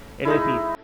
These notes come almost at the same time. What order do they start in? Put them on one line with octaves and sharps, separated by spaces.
E4 G#3 D#4